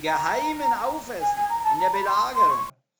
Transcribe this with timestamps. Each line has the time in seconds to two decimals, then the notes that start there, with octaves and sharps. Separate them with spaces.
0.06 A#5
1.21 G#5
1.35 G#5
1.50 A#5
1.64 A5
1.78 A#5
1.93 B5
2.06 C6
2.35 C6
2.50 C#6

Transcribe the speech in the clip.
Geheimen aufessen, in der Belagerung